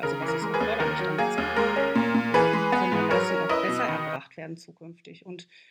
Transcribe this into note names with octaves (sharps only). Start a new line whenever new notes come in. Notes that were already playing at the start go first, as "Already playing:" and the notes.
C#3 A#4
E3
A#4
G#3
G#4 B4
D#2
D#3 A#4
F#3
A#3 G#4
D#2
G#3 A#4
C#4
A#2
A#2
E3 G#4 B4
G#3
B3
G#2
F#3 A#4 C#5
C#4
E4 B4 D#5
B2
D#3